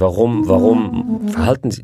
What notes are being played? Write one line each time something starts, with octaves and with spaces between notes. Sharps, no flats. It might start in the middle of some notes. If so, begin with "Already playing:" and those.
D#4
B3
A#3
A3
G#3
A#3